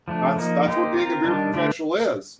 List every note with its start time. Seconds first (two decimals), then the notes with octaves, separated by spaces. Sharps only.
0.08 F3 A3 D4
0.36 F3 A#3 D#4
0.66 A#3 D#4 G4 C5
0.94 C4 F4 A#4
1.24 D#3 G3 D4
1.54 D3 A3 D4 G4